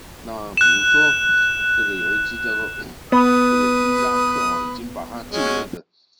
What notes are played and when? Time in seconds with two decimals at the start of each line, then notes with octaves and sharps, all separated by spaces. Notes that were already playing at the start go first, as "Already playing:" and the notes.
0.57 F#6 E7
3.12 B3 B4 D#6
5.31 G#3 C#4 F#4